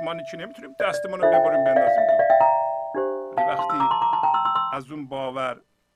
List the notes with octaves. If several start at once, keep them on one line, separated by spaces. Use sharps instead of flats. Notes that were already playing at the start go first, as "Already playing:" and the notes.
Already playing: E5
D5
D5
D4 F4 A4 C5 E5
E5 G5
E5
E5
E5
D5 F5
D5 F5
E5
E5
D5 F5
E5 G5
G5 A#5
D4 G4 C5
F5 A5
A5 C6
E6
A#5 D6
A5 C6
A#5 D6
A5 C6
G5 A#5
C6 E6
C6 E6
C6 E6